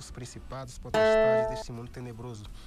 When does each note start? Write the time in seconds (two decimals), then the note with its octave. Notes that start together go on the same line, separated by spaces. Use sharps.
0.94 A3